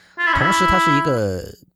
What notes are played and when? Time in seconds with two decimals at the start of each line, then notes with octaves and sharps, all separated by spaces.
0.18 F4
0.27 E4
0.34 C#4
0.41 E4